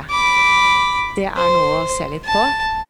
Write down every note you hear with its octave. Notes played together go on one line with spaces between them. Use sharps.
B5 D6
C5
A5